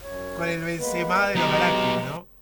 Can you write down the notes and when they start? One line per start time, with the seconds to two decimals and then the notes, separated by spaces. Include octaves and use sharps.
0.02 F#2 C#5
0.79 G#3 A#3 B3 B4
1.35 F#3 G#3 B3 G4 A#5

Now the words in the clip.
con el Benzema de los Galácticos, ¿no?